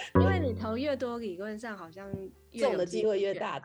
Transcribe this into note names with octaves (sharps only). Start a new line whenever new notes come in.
F#2 B4 C#5